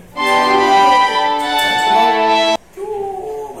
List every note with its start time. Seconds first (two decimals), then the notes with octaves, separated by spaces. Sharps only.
0.16 B3 D4 G4 A5 C6
0.59 G5 B5
1.00 D4 A4
1.42 F#5 A5
1.84 A3 E4 A4
2.26 E5